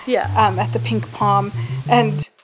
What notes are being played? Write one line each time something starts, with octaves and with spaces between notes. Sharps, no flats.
G2
A2
A#2
C3
A#2
C3
D3